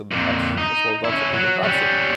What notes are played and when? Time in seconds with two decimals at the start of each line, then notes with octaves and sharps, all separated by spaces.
0.11 F2 A#2
0.58 D#4
1.04 C#4 E4
1.34 F#3
1.63 G3 C#4